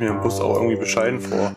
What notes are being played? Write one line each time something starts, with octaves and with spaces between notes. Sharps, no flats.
G2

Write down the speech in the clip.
mir im Bus auch irgendwie bescheiden vor.